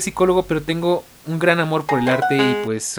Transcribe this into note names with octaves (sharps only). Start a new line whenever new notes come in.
G#4 A#5
C4 B4 E5
F#5
G#3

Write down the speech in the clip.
psicólogo, pero tengo un gran amor por el arte y pues